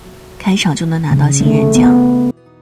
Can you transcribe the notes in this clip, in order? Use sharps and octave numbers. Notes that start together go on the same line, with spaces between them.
C#3
A3
B3